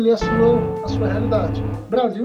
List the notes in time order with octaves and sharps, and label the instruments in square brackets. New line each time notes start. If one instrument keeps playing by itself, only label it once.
[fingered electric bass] G#1 D2 F3 [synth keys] A4
[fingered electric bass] D#1 G#2 C#4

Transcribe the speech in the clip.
ler a sua, a sua realidade. O Brasil